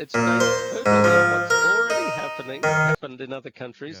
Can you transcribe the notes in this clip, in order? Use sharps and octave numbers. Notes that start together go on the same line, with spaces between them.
A#2
C5
G#2
F3
A#4
D#4
D#3